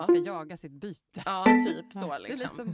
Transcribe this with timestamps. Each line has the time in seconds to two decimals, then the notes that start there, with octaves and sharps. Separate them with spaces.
0.09 F4
1.46 G#3 B3 A4 A5 B6 D7